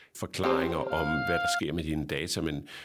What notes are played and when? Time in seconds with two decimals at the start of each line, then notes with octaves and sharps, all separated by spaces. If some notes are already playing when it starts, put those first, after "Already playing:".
0.44 C4 G4 C5
0.90 F5